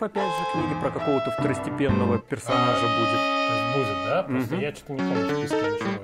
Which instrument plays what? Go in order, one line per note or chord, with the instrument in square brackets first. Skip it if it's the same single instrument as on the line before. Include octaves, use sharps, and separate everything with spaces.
[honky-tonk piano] A4 [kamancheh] C5 G#5
[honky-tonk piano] E2 G#2
[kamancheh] E5
[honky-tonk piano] C2 G2
[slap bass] G2 A3 [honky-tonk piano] B2 G3 [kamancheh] C5
[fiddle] C#4 D#5
[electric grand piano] F#3 C#4
C#4 A4
D3
D#4 A4
A#4
A2 G3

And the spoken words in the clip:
опять же, книги про какого-то второстепенного персонажа А, будет. то есть будет, да? Просто Мгм. я что-то не помню в списке ничего